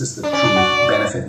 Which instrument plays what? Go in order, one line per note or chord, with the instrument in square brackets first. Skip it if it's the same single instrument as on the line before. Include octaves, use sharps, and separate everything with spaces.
[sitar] D4
[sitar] C#4 [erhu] D5
[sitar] D4
F#4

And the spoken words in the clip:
is the true benefit.